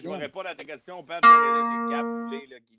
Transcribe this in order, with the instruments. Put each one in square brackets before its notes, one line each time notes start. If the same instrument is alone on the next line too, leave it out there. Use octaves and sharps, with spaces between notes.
[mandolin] A#3